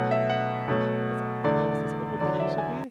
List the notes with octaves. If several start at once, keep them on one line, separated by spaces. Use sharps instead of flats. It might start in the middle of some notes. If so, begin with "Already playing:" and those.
Already playing: B2 F#3 A3 F#5
E5
F#5
B2 F#3 A3
E2 D3 A3 D5
E2 D3 F#3 D5
E5
G#5